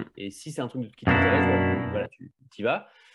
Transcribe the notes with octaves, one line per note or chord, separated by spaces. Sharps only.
F#2 B2 A#3 D4 E4